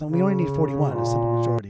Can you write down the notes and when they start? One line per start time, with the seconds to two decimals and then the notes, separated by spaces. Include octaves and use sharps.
0.07 C#3
0.93 A#2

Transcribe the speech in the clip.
And we only need 41, a simple majority.